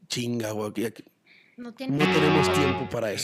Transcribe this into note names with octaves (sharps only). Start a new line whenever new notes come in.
F#2 F#3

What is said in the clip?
chinga o a quién- No, tiene No tenemos tiempo para eso.